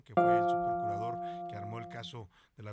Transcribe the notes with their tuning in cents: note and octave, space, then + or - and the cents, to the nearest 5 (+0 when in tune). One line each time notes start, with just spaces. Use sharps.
F3 +0 F5 +0 D6 +0